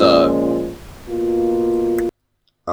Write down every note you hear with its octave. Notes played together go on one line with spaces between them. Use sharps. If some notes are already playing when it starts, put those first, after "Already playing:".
Already playing: A#2 F3 G#3 C#4 F4
B2 A#3 F4